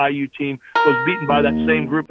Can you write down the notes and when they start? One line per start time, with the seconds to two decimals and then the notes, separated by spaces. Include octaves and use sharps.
0.75 A#4
1.29 D#2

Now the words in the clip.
IU team, was beaten by that same group